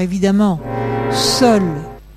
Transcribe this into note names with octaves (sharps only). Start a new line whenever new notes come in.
A#2 C#3 G3 C4